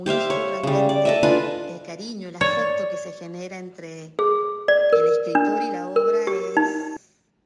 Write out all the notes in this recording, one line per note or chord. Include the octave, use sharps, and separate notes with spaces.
G4 C5 E5 F5
C#5
C#3 G3
D5
A4 D#5 E5
D4 F4 B4 G#5
C#5 D5
G#4
D5
A#4
D4
A#4
G4
D#4